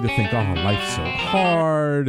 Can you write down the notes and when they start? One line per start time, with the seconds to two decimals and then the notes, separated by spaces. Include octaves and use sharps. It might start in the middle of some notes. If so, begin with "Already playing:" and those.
Already playing: G4
0.08 C#4
0.25 A3
0.40 C#3
0.56 G3 F#4
0.68 G3 F4
0.80 F#4
0.89 B2
1.05 C4
1.19 F3 A#4
1.27 A4
1.35 G#3 G#4
1.44 G4